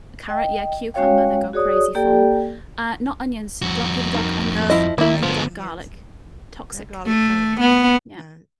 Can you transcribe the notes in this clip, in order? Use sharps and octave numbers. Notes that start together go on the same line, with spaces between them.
D#5 G5
G#3 C#4 F#4 C#5 F5 G5
F#4 G#4 C#5 D5 D#6
A#3 G4 A4 D5 G5
F2 F#4
D#3
F3 E4 D#5
D#2 A#3 E4
D3 F3 B3
A3
B3